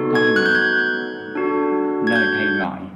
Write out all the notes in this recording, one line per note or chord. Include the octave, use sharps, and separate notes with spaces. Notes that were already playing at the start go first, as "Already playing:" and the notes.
Already playing: B3 D#4 F#4 A4
G#6
F#6
G6
G#6
D4 F#4 A4
G#6
G6